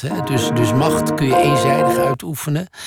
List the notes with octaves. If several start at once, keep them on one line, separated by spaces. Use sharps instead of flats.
G#2
D#3 A#3
G#2
D#3 A#3
A#3
F4 C5
A#3
F4 C5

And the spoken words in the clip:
Hè? Dus, dus macht kun je eenzijdig uitoefenen.